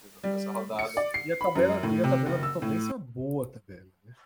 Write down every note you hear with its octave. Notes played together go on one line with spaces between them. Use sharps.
G3
C#7
D5
C7
B5
F#2
A2
C3
F#1
E6
A2